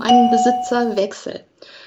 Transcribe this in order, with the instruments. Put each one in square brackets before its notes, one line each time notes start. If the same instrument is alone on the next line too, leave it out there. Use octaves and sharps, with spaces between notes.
[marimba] F#5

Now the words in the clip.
einen Besitzerwechsel.